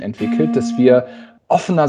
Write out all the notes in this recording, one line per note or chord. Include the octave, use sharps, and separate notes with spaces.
A#3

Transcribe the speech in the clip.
entwickelt, dass wir offener